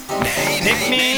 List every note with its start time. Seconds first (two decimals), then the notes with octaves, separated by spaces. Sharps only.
0.09 G3 G#3 C4 D#4 E4 G4
0.37 A#2 D3 F3 G3 C#4 D#4
0.59 A1 D2 G2
0.80 G3 B3 C#4 A4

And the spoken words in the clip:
Nei, nei, Pick nei, me.